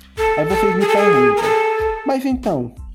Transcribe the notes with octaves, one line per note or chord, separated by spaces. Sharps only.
A4
A4
G#4
A4
G#4
A#4
A4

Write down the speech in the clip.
Aí vocês me perguntam, mas então,